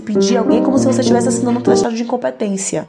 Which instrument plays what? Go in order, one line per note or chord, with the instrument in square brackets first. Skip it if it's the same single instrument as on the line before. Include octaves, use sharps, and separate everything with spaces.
[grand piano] G3
C4 D#4
A#2
F#3 A#3
A#2
G3 A#3 D#4 G4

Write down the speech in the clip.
pedir alguém como se você estivesse assinando um tratado de incompetência.